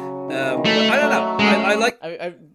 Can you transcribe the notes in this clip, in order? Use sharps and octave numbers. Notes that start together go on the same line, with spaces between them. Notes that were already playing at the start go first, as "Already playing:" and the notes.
Already playing: C#3 F#3
D#3
C#3
D#3
E3
F#3 A3
F#3 A3
G#3 A3 C#4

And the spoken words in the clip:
um, but I don't know. Yeah. I, I like I, I